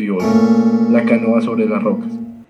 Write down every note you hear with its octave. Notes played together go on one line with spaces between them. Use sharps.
A#2 A3 C#4